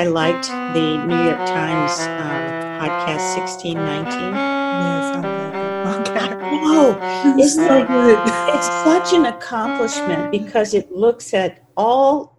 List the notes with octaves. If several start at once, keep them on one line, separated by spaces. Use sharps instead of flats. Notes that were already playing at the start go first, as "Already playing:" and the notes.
C4
B3
B3
F#3
F3
E3
E3
F3
F#3
G3
B3
C#4
G3
G3
F#3
G3
F#3
E3
F3
C#4
D4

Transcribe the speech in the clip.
I liked the New York Times um, podcast 1619. Yes, I love that podcast. No, It's Isn't so it? good. it's such an accomplishment because it looks at all